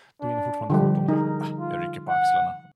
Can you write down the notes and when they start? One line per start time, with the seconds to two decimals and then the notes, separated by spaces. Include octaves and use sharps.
0.21 D4
0.70 D3 F3 G3 G4
1.08 D#4 G#4 A#4
1.59 F4
2.08 F#5